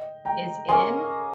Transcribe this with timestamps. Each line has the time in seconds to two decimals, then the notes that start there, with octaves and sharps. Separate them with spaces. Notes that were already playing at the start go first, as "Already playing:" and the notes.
Already playing: D#5 G5
0.25 G5 A#5
0.68 A#3 C#4 G#4 D#5 G#5 C6